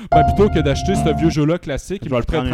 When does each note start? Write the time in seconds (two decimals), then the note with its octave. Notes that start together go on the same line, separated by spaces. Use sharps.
0.12 E1 D2 C3 F5
0.95 D2 D3 A3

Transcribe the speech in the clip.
Ben, plutôt que d'acheter ce vieux jeu-là classique, Je il vais me le prendre 30$,